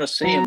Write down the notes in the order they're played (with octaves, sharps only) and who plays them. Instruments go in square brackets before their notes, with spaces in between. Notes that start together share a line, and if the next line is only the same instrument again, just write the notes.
[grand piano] F#3 [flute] A#5